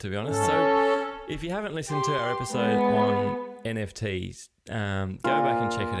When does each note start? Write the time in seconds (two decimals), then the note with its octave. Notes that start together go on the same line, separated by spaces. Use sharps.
0.23 C#4 A4
1.87 G4 C6
2.50 G#3 B3
5.24 A#2 F4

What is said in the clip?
To be honest, so if you haven't listened to our episode on NFTs, um, go back and check it